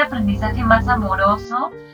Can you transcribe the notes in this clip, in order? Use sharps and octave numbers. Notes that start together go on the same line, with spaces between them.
G1 C2